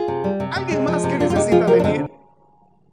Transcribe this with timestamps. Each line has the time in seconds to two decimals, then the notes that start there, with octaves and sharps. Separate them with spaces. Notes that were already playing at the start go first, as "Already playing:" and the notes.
Already playing: F4 G#4
0.08 C3
0.24 G3
0.40 C3
0.56 C3
0.71 G#3
0.88 F3
1.04 C3
1.20 C3 D4 F4
1.30 F4
1.36 G#3 D#4 G4
1.52 F3 F4 G#4
1.67 C3 G4 A#4
1.79 D4
1.84 D3 G#3 C4